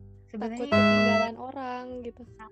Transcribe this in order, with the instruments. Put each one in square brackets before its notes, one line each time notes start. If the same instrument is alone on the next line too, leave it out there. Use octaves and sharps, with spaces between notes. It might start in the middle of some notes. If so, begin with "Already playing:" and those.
[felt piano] G#2 [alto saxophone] E5